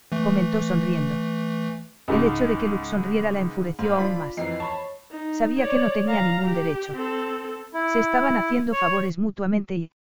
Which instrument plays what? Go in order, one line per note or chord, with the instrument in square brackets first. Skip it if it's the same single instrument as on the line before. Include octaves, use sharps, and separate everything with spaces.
[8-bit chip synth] E3 A3
[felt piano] C#2 G#2
[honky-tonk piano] G#2 [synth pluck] F5
[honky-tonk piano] D4 [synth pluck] F4 B5
[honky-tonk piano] F2 E3 A#5 [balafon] D#5 [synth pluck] C7
[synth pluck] C#5 [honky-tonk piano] A5 B5
[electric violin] D#4
C#5 D5
F5 A#5
G4
C4 A4
[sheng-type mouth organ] E4
C#5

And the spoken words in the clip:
comentó sonriendo. El hecho de que Luke sonriera la enfureció aún más. Sabía que no tenía ningún derecho. Se estaban haciendo favores mutuamente y,